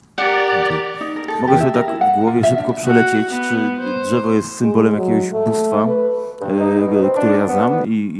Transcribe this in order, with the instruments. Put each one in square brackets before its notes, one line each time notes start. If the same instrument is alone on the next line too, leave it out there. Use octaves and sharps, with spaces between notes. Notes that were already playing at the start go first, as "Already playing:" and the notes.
[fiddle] G4 A#4 [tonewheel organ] D5 [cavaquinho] F#5
[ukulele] D#4
A#4
A4
G4
E5
A#4
E4
F#5
F4
E5
D4
[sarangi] F#4
B3
C5
[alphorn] G#3
F#3
A3
B4
[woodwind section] G2
D#4
B2
C4
D4
B3